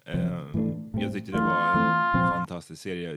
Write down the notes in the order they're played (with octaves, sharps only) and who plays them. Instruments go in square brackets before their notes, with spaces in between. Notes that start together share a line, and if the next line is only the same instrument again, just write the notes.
[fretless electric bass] C3 F3 C4
A2 E3 A3 D4
A2 G3 C4
[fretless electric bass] E3 A3 D4 [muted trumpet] F4
[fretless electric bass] E3 A3 C4
A#2 F3 C4